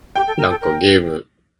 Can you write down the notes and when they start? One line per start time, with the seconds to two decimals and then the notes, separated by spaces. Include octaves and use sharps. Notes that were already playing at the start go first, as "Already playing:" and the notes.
0.16 G4 G5
0.27 A4
0.38 A#4
0.50 A4
0.61 A#4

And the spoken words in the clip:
なんかゲーム、